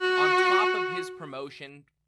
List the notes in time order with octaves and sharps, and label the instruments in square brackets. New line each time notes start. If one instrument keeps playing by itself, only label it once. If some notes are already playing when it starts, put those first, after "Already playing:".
Already playing: [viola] F#4